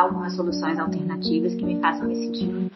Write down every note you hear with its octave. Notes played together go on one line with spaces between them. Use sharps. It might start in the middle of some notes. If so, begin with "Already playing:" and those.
Already playing: D4
F#3
D4
F#3
A#3
D4
A#3
F#3